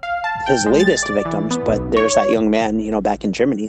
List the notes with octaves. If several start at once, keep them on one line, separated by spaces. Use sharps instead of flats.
F5
A5
G5
G#3
A6
D5
E3
B3
B1
C#5